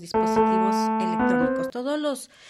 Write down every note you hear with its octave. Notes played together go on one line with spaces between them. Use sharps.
A3
A3
B3
C4